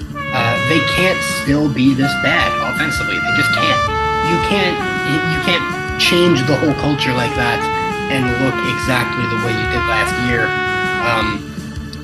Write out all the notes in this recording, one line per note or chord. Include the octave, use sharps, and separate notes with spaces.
C#5
C#5
F5
D5
F5
F5
D5
A4
G#4
F#4
F4
F#4
F4
F#4
G#4
A4
G#4
A4
G#4
F#4
F4
F#4
F4
F#4
F#4
F4